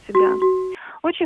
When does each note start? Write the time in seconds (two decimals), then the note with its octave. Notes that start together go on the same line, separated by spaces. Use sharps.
0.15 F#4
0.42 F#4